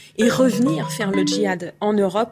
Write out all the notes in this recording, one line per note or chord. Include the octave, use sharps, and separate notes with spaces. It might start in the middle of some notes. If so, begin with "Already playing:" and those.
C5
F#3
D3
D#3
B5
F#3
D4
B4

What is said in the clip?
et revenir faire le djihad en Europe.